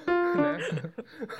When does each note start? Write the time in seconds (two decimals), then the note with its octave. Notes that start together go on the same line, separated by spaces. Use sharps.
0.08 F4
0.38 D4